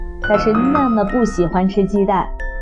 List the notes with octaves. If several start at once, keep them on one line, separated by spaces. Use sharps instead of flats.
F#6
D#2 E6
D#3 F#3 D#6
D#6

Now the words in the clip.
她是那么不喜欢吃鸡蛋，